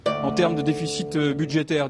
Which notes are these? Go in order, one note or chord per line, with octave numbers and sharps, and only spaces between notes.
D2 D5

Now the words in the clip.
en termes de déficit euh, budgétaire.